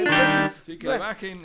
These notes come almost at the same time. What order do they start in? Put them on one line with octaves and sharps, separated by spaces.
D4 D#3 G4 G3